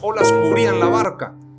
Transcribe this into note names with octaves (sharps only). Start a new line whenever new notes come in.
A2 A#4
A2 A#4
C#4 F4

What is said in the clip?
olas cubrían la barca.